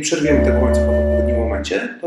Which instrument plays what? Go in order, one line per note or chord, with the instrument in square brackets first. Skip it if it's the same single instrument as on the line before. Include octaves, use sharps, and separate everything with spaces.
[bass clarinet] D2 [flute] D5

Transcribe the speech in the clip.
przerwiemy tego łańcucha w odpowiednim momencie, to